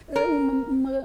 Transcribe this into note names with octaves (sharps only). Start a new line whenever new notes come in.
A#4